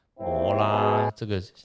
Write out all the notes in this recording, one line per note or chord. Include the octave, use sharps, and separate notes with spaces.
D#2 C4 E4
B2 G#4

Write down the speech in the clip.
膜啦、这个